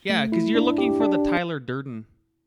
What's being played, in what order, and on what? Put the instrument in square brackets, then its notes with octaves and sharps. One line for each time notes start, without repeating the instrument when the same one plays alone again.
[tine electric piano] A3
E4
D4
G4
D4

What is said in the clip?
yeah because you're looking for the tyler durden.